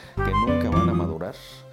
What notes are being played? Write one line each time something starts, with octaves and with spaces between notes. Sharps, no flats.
G1 G4
C6
F2 B3 D5
F2 E3 F3 G3 D6
D#6